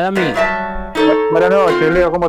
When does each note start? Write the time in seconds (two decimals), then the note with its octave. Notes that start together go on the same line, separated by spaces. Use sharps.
0.15 G#2 A#3 B3
0.34 F#3 G3 E5 A5
0.95 D#4 A4 C#5
1.68 C4 F4 C5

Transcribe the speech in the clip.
Dami? buenas noches, Leo. ¿Cómo